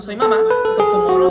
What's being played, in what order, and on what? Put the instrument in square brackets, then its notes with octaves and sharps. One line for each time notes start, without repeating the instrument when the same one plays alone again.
[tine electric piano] A4
B4
A4
G#4
F#4